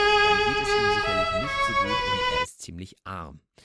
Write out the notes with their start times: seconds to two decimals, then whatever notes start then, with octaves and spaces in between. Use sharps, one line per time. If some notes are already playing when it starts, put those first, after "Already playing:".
Already playing: G#4
0.66 G#4
1.05 E5
1.46 C#5
1.86 B4